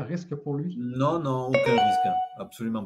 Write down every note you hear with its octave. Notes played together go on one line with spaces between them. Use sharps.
C#5
A#4
F#5